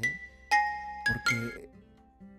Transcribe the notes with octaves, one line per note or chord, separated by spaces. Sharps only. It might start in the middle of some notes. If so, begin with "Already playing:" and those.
B6
G#5 A#6 C7
G#6
F6 C7 C#7